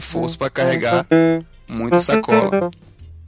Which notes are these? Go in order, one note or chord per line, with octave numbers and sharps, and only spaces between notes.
E3
F3
E3
F3
E3
F3
A3
A3
G3
G3
F3